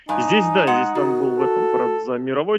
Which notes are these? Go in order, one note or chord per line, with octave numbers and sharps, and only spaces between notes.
G2 D#4 G#5
G#3 F#5
D#3 F#4
A4